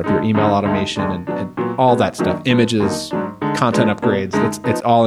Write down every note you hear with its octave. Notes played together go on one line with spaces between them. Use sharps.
D3 G#3 D#4
F#2 D3 G#3 D#4
D2 D3 G#3 D#4
D#2 D3 G#3 D4
B2 F#3 D4
A#2 F#3 B3
B2 G#3 B3 D#4
F#2 D#3 F#3 A#3 D4
G#2 F3 B3
D#2 D3 F#3 A#3 D#4
G#2 F#3 D4
D3 G#3 D#4
G#2 F3 G#3 B3 D4
B2 A#3 D4
F#2 D3 G#3 D#4
F3 B3 D#4